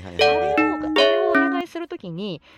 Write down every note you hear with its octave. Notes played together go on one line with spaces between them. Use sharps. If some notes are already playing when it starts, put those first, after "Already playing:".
A4 D5 F#5
D#4
G#4 C#5 E5
C#4